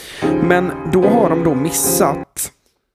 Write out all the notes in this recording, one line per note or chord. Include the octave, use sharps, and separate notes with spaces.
D#2 C#3 F3 D#4
D#2 C#3 F3 B3
D#2 C#3 F3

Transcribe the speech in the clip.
Men då har de då missat